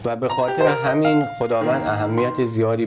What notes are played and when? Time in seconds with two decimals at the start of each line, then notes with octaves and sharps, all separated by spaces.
0.30 A#5
0.48 G4
0.61 C5
0.67 A#4
0.86 D#5
1.05 F5
1.61 D#3 A#3
2.18 C6